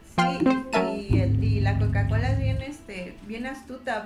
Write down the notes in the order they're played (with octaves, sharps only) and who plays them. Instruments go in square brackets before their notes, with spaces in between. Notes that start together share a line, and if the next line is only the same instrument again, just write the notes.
[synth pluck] F3 F4 G5 C6 F6
C4 C5
F#3 C#4 A#4 E5 A5 D#7
[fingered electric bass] A1 D2 G#2 C4